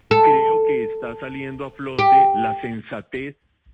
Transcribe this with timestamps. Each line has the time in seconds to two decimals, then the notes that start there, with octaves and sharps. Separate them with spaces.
0.11 A4
1.99 G4